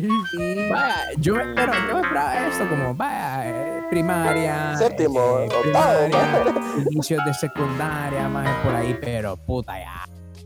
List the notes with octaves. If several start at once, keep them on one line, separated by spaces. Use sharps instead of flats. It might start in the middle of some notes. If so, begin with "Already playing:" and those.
C#6
G6
D#5
D#5
F6
G6
C4
E3 A#3 C5 A5
F#3 A#3 E5 F#5
F3 C4 C#4
F2 A4
E4 E5
A4 B4 F5
B4 C#5
A#3 B3 G4 G5
F#5 G#5 E6 F6
E2 G#4 C6
G#3 E4
A1 A#4 D#5 B5 A#6
E4 F4 G4 C#5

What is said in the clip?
Sí. Vaya, yo me, espero, yo me esperaba esto como, vaya, eh, primaria, Séptimo, eh, octavo, primaria, inicios de secundaria, más por ahí, pero puta, ya